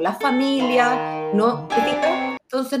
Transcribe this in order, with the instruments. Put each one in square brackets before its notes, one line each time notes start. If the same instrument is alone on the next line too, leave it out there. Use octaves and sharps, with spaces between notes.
[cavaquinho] A4
[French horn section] D#3 [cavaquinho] F5 B5 C6
[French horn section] F2 D4 [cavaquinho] G4 E5 G#5
[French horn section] B2 C4 [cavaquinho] C#5 A#5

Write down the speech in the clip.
las familias, ¿no? ¿Te fijas? Entonces,